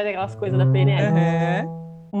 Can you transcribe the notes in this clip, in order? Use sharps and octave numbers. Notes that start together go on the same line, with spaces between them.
A2
C3
C#3
E3